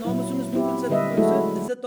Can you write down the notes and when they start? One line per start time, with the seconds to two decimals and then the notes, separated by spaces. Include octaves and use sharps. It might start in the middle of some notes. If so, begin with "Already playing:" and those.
0.05 A#2 F#3 E4
0.53 B3 C4 E4 G4
0.89 D3 G3 B4 D#5 E5
1.17 F#3 G#3 A3 E4 F#4 A4